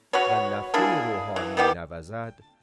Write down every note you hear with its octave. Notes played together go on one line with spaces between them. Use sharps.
F#4 B4 C#5
A#3 D4 E4 G#4
E3
D#3 E3 B3 G4